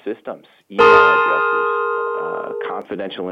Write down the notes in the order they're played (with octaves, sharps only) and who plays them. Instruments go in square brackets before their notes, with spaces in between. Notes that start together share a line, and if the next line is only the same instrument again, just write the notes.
[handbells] G#4 A#4 A5 A#5 C6 D#6